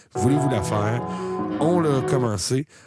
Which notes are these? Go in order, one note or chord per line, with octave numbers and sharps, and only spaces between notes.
B2
E4
E3
G#4
F#2
F#4
G#2
G#2
D#3
F#4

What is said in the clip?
Voulez-vous la faire? On l'a commencé.